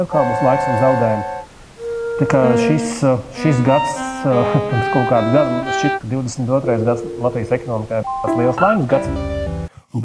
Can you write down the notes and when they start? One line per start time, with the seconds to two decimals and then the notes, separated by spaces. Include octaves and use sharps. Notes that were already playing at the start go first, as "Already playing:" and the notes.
0.11 C5 C#5 F#5 A5
1.78 A#4
2.40 A#3
3.36 B3
3.68 A#5
3.97 C4
4.31 G#3
4.72 G4
5.14 E4
5.65 G4
6.63 F4 A4 A#4
8.04 G5 C6
8.27 E4
8.58 E6 F6
8.90 C3 G3 E4
9.05 F1 C#2 C#4
9.16 D5
9.30 D5
9.47 E3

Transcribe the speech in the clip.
atkal būs laiks un zaudējumi. Šis, šis gads, pirms kaut kāda gada, šķiet, ka 22. gads Latvijas ekonomikā ir tāds liels laimes gads. Un